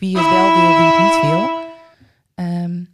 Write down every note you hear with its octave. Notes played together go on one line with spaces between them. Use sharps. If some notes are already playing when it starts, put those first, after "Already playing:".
E4 E5